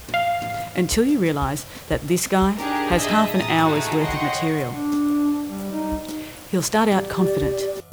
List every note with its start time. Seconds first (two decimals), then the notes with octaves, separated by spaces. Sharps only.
0.14 F5
2.56 D4 D#4 G4 G#4 A#4
2.95 G#4 D#5 E5 A5
3.31 A#5 D#6 A6
3.64 A3 D#4 E4 F#4 G#4
3.99 C#5 D#5 F#5 G5 C6 C#6
4.71 D4
5.47 G3
5.72 D#4
6.93 G4 D5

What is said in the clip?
Until you realise that this guy has half an hour's worth of material. He'll start out confident.